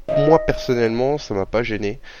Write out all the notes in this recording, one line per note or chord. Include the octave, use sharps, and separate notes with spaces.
D#5 E5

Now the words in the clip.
moi personnellement, ça m'a pas gêné.